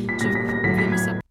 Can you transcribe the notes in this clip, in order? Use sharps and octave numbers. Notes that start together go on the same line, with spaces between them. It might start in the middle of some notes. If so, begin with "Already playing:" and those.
Already playing: A#2 G3
B6
A#2 G3 A#6
B6
A#6
A2 F#3 B6
B6
G#6